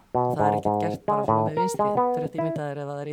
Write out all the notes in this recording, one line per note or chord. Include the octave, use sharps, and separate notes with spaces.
B2
G#2
G#2
G#3
A2
A#4
G#3
B3
E4